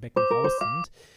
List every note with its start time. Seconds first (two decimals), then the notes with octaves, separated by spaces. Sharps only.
0.16 C5 D6
0.30 A#4
0.44 C5
0.61 F5 D6